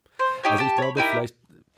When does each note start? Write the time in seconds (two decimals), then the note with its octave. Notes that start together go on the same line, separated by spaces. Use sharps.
0.19 C5
0.43 D#4 G4 C#5
0.58 G4 A5
0.78 C#5 B5
0.97 D#4 E4 G4 A#4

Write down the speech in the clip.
Also ich glaube, vielleicht